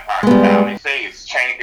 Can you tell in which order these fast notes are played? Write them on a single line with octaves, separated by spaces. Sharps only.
G#3 B3 G3